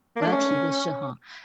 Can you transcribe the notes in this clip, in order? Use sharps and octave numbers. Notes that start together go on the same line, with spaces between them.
A#3
D4
A3
C#4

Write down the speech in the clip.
我要提的是哈，